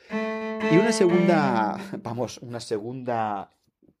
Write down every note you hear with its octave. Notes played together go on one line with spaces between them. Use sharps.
A3
A3
G3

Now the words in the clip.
Y una segunda, vamos, una segunda,